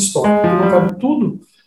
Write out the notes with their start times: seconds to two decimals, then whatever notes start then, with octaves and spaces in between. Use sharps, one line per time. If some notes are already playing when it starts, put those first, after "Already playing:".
0.24 G#3
0.44 F3
0.63 G3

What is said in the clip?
estoque. Que não cabe tudo,